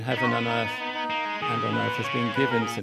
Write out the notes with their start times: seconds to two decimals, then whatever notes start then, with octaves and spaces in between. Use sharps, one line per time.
0.11 B3
0.17 C#4 D#4
0.23 F#4
0.27 F4
0.32 B3
0.48 D#4
0.63 D#4
0.79 D#4
0.94 D#4
1.10 A#3
1.25 G#3
1.41 D#3 G#4
1.57 C#3
1.73 A#2 B4
1.95 B2
2.04 C#3 C#5
2.35 A#2 B4
2.51 A#4
2.61 G#4